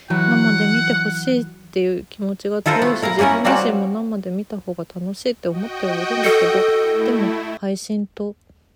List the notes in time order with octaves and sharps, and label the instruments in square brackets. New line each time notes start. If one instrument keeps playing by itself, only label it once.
[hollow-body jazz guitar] E3 F#3 [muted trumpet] F#5
[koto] E4 F4 A4 A#4 C5
A3 B3
E4 A#4 F5 A#5
A#3 B3 C#4 E4 A#4
G3 A#3 C4 C#4 F#4 G4
[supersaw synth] F#4 D#5 G5
[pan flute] A4
[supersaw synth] A3 E4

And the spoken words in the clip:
生で見てほしいっていう気持ちが強いし自分自身も生で見た方が楽しいって思ってはいるんだけどでも配信と